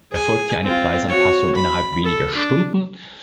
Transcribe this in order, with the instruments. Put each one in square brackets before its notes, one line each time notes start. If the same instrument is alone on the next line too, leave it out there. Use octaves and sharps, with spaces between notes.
[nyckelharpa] G#4 G#5
C4 F4
F#4 C#5
B5
A4
D4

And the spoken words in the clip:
Erfolgt hier eine Preisanpassung innerhalb weniger Stunden,